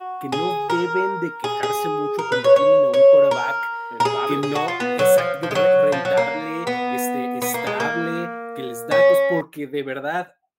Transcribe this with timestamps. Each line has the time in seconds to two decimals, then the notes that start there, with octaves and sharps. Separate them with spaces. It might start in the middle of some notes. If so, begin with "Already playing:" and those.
Already playing: F#4
0.32 G#4
0.70 A#4
1.44 G#4
1.63 G#4
2.19 A#4
2.32 B4
2.44 C#5
2.56 C#5
2.94 C#5
3.31 A#4
4.00 A#4
4.05 G#4
4.43 G#4
4.55 F#4
4.68 F4
4.80 B3
4.99 F#3
5.18 F3
5.43 F3
5.51 G#3
5.55 F#3
5.92 F3
6.05 F#3
6.17 A#3
6.67 B3
7.42 B3
7.54 A#3
7.67 G#3
7.80 A#3
8.91 C#4